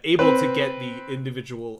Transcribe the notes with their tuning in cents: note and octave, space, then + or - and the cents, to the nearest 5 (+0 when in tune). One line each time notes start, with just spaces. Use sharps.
C4 +0 B4 +0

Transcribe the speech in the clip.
able to get the individual